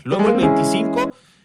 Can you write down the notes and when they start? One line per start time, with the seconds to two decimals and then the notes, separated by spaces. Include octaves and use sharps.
0.12 G3
0.19 G#3
0.27 A#3
0.35 C4
0.41 E3 G#3 C#4 E4 G#4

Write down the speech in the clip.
Luego el 25